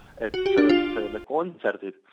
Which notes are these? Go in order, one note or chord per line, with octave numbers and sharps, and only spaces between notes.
F#4
G4
D4
F4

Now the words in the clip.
et see, see, need kontserdid,